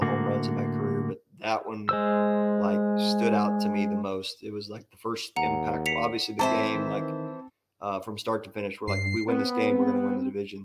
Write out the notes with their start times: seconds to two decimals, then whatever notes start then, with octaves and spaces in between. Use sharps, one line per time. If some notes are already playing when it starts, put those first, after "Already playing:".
0.01 A2 D3 A#3 F#4
1.89 G#3 C5 E6
5.36 D#2 F#5 A#5
5.86 B6 C#7 F7
6.39 G#2 E3 C4 C5 E5 A5
6.75 D#3
8.88 G2 C7
9.28 B3 C4